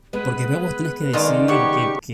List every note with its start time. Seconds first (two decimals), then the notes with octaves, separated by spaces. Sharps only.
0.13 G#3 B3 B4
1.13 D#3 G#3 D#4 F4 A#4 D5
1.48 C#3 B3 G4 C#6